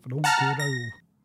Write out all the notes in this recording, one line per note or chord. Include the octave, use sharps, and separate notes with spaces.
F#5 A5 A#5 F6
A#6